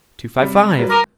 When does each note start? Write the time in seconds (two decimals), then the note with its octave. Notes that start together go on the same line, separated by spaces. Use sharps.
0.40 C3 G3
0.79 F#3 G3 B4
0.90 A#4 D6 D#7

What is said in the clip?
255